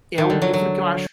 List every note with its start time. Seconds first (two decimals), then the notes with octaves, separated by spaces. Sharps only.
0.18 D#3
0.30 D3
0.42 F#3
0.53 F#3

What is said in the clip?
é o livro que eu acho